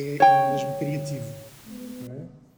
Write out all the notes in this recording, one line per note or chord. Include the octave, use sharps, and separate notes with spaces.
C#5 G5